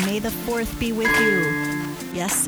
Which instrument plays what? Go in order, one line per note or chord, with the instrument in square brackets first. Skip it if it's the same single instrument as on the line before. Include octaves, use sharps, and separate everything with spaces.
[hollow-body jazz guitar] D3 B5 [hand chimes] G#6 C7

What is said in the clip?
may the 4th be with you. Yes,